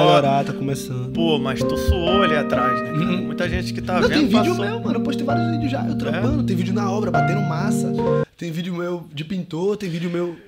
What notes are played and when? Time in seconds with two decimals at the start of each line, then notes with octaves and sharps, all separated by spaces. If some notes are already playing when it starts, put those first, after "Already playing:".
Already playing: D5
0.22 G3 A#3
0.68 C3
1.14 G3 A#3
1.60 C3 C5
2.07 G3 A#3 D#5
2.53 C3 D#5
2.98 G3 A#3
3.45 A#2
3.91 G3 A#3
4.37 A#2 F5
4.83 G3 A#3
5.29 A#2 F5
5.76 G3 A#3
6.22 A#2
6.68 G3 A#3
7.14 D3 F5
7.59 G3 A#3
7.98 A#4
8.06 D3 C5